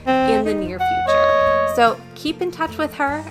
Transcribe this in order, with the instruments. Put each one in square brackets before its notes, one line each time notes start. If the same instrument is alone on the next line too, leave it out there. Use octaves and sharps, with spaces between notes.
[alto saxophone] C4
D#4
F#5
[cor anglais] C#5 [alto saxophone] D#5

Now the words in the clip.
in the near future. So keep in touch with her.